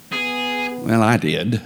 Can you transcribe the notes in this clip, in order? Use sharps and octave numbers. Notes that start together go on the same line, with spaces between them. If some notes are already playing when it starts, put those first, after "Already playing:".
B3 G#4